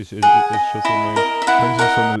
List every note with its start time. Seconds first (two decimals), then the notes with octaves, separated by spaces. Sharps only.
0.22 G#4 F#5
0.53 D#5
0.85 E4 D#5
1.16 A#4 D#5
1.42 E5
1.47 E4 F#5
1.79 A#4 D#5 F#5